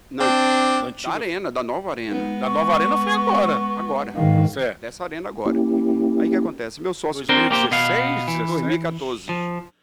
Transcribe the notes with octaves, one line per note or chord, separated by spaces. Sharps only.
C4 D4
G#3 B3 D#4
C#6
G#2 D#3 F5
A#3 C#4 E4 G4
C4 D4 A#4 C5 G5
A#3 G4 C5
B2 B3 F5
E3
F3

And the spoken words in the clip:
Na, antiga da arena, da nova arena. Da nova Arena foi agora. Agora. Certo. Dessa arena agora. Aí o que acontece? Meu sócio. veio- 2016, 17? 2014.